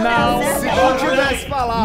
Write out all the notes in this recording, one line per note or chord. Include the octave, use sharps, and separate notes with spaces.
D3 F3 G#3 D5
C#5
C5
C5